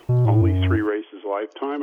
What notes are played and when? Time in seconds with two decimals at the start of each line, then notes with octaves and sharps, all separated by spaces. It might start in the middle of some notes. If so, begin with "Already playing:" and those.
0.09 B2
0.25 A2
0.41 F#2